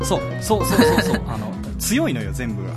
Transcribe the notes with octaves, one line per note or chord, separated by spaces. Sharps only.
C4 C5
D#3 C#5
F#3 D#5
F2
C4 C5
D#3
A#4
F#3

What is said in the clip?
そう。そうそうそうそう。あの強いのよ全部が。